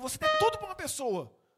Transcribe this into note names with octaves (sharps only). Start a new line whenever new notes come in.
D#5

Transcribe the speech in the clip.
você der tudo para uma pessoa,